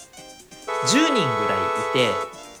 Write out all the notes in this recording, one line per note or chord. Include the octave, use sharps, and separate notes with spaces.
G#4 A4 B4 E5 C#6 E6